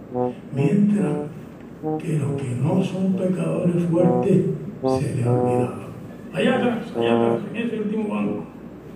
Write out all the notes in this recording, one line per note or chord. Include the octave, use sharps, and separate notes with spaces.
B2
C#3
D3
D#3
C#3
C3
A#2
A#2
B2
C3
B2
B2
A#2
G#2